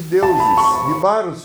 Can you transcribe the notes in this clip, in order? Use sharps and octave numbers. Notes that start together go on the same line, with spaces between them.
A5
B5
C#6